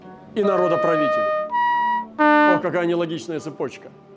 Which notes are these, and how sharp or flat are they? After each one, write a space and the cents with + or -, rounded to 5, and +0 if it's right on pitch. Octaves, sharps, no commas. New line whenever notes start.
D#5 -15
B5 -45
D4 +35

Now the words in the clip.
и народоправители. О, какая нелогичная цепочка.